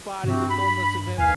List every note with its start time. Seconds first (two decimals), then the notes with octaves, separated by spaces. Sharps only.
0.24 G2 C3 C4 F#4
0.50 B5
1.18 D2 B4 F5 G#5